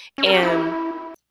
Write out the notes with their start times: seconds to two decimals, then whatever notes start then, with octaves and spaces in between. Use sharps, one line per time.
0.18 C#4
0.26 A#4
0.34 G4
0.42 E4